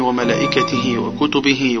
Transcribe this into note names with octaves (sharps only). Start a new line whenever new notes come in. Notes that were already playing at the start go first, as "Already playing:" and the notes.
C#3 E3 G#3 C#4 D6
A#2 G3 B3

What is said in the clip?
وملائكته وكتبه